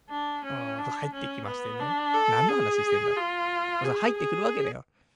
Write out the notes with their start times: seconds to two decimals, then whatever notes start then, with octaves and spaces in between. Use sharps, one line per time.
0.10 D4
0.44 C#4
0.79 D4
1.13 C#4
1.46 B3
1.80 D4
2.14 A4
2.49 G#4
3.17 F4
3.85 G#4
4.18 G#4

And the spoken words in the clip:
うん、入ってきましてね。何の話してんだそれ入ってくるわけだよ。